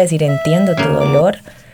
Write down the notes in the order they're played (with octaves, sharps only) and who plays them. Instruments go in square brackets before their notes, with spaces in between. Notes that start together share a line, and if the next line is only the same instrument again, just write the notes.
[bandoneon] E5
[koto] C#3 A#3
[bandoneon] E2 D6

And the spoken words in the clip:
decir entiendo tu dolor,